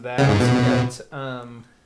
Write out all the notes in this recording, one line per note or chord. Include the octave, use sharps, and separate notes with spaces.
C#3
G#2
B2